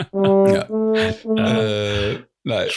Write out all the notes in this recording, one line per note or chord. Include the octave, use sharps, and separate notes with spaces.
G3
A3
A3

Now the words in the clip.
Ja. Ja, Øh, nej.